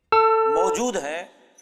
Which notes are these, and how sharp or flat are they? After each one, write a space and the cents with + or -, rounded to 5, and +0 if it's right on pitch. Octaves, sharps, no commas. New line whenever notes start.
A4 +15 E6 +35